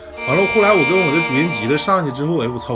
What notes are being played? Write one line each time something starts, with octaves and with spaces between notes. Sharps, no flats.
A#3 D7